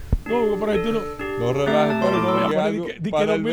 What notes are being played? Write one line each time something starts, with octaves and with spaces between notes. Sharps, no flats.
D4 G4
D4 A4
D4 G4
A3 C4 G4 E5
G5
A5
C6
A3 E4 A4 A5 D6
C6 E6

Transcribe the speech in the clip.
No, pero si tú no. No relajes, Pero no voy a poner di que- di que para dos el mil